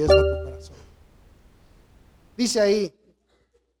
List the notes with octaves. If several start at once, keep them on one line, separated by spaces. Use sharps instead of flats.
D#2 G4 D5 F6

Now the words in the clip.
está tu corazón. Dice ahí,